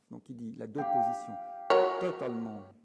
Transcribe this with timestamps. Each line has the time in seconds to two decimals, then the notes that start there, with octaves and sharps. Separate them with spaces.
0.78 G4 F5 G5
1.70 F#3 A#4 C#5